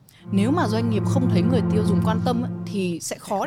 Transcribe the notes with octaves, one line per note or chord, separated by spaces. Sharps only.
F#2 A2 F3